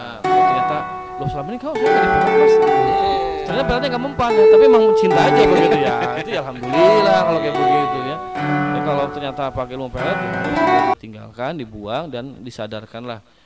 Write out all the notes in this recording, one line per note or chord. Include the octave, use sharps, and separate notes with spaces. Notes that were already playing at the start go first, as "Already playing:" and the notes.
G2 E3 F#4
A4
A2 F#3 G4
G4
A4
F#4
G4
A2 E3
A4
G2 D3 F#3 G4
A4
G4
F#4
A2 E3 E4
F#4
G2 D3 F#3
E2 C3 F#3
C4
D4
E4
F#4
G4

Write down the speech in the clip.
Kalau ternyata loh selama ini kau saya nggak dipelet mas. Eh, ternyata peletnya nggak mempan ya tapi emang cinta aja begitu ya. Itu ya alhamdulillah kalau kayak begitu ya. Tapi kalau ternyata pakai ilmu pelet ya harus segera ditinggalkan dibuang dan disadarkanlah